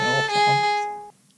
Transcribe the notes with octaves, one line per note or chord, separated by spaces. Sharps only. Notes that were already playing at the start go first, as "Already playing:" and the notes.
Already playing: A4
G#4